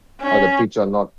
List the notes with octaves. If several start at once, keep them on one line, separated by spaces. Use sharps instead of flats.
C#4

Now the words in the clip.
or the pitch or not.